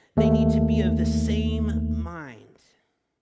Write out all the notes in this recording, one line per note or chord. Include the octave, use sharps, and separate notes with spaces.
D#2 A3